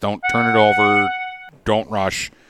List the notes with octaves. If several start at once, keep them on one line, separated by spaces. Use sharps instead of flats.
F#5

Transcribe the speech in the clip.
Don't turn it over. Don't rush.